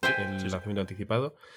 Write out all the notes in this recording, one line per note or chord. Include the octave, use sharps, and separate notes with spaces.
C5 E5 G5 G#5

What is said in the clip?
Sí, el sí, sí. lanzamiento anticipado.